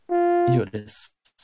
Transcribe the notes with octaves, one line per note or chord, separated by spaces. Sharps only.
F4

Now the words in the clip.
以上です。